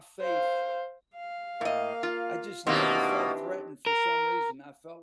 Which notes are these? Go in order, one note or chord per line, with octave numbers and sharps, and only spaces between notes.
C5 F5
F5
A2 A#3 D#5
F4
B2 D#3 E3 A#3 C4 D4 G4
A#4